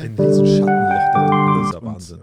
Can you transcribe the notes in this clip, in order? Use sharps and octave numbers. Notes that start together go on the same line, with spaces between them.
D3 G3
F#5
G5
D3 G3 D6
C6
D6